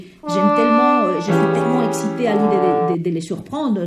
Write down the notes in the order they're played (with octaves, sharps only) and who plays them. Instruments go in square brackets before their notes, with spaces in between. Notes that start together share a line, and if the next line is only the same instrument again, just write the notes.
[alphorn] D4
[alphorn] C#3 [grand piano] E3 C#4 G4
[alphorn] D3